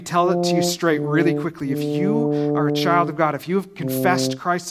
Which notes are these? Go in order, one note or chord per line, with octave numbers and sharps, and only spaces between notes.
F3
D3
D3
C3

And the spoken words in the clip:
tell it to you straight, really quickly. If you are a child of God, if you have confessed Christ